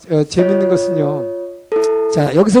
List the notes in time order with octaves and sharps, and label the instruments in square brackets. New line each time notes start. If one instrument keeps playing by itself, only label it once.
[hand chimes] F4 C#5 D#5
E4 A4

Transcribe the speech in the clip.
어, 재밌는 것은요. 자, 여기서